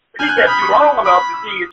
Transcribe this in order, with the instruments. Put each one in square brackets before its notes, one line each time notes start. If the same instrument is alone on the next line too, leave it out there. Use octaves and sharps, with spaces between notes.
[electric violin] G#5 [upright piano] F6 G6
[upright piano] F#6 G#6
F6 G6
[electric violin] B5 [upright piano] D#6 F6
[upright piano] C#6 D#6
[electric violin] B5
[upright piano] D6 E6
D#6 F6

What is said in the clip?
peek at you long enough to see if